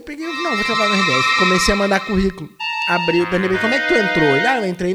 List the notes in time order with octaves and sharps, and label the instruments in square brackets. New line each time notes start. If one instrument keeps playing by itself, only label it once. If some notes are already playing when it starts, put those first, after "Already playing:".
[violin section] C6 D6 E6 A#6
[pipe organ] A5 A#5
G#2
D#4 B4 D#5 F5